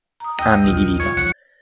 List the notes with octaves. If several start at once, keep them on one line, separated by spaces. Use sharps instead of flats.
A#5 D#6
D#2 D#5 E6 G6
B1 E2 F#3 D#4 F4
C#5
C2 F3 F#5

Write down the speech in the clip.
anni di vita.